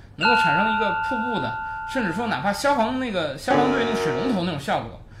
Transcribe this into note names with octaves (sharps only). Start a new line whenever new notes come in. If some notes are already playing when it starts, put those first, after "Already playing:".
A5 F6 F#6 E7 F7
F#2 D3 C#4 A#4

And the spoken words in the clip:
能够产生一个瀑布的甚至说哪怕消防那个消防队那个水龙头那种效果，